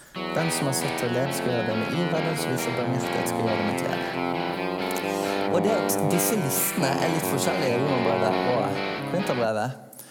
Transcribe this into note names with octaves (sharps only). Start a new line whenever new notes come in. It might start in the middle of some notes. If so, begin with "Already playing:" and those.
E2 F#3
B3 D#4 G4
F#3
B3 D#4 G4
F2 F#3
A3 C#4
F#3
A3 C#4
F2 D3
G3 A#3
E2 D3
G3 A#3
F2 A#2
G3 A#3 C#4
A#2
G3 A#3 C#4
C3
E3 G3
F2 C3
E3 G3
F#2 F3
G#3 C4 F4 A4
G2 F3
G#3 C4 F4 A4
G#2
F3 A#3
G#2
F3 A#3
F#2 C#3
E3 G3
F2 C#3
E3 G3
F#2 A2
F3 G#3 C4
A2
F3 G#3 C4
C#3
F3 A3 D4 F#4
G2 C#3
F3 A3 D4 F#4
G#2 C#3
F#3 B3 D#4 G#4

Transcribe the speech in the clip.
Den som er satt til å lede, skal gjøre det med iver. Den som viser barmhjertighet, skal gjøre det med glede. Og det at disse listene er litt forskjellige i Romerbrevet og Korinterbrevet,